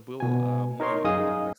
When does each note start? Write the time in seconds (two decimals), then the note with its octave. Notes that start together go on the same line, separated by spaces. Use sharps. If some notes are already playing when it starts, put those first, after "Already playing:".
0.20 B2 G#5
0.80 D#4 A#4 C#5 C6
1.04 F#2 D#4 G#4 D#5 F5 D#6